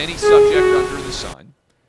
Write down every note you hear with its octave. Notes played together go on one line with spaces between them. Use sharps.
G#4
F#4